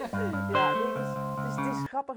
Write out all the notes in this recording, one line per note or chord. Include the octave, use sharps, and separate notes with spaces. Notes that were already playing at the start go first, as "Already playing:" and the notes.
G2
G2
D3 C5
A3
C#2
C#2
C#2
C#3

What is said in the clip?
Ja, nee, het is, het is, het is grappig.